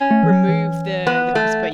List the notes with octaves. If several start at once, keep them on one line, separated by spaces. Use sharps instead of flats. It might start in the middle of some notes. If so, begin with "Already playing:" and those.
Already playing: C#4
A3
E3
F#3
E3
B3
A3